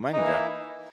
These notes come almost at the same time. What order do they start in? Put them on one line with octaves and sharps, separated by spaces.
D#4 E3 A#3 E4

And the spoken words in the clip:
mänge.